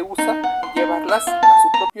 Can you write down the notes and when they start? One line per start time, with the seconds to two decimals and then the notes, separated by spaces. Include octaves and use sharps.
0.18 D#4
0.44 F#5
0.63 C6
0.76 D#4
1.09 E5
1.27 F4
1.43 A5
1.74 A#5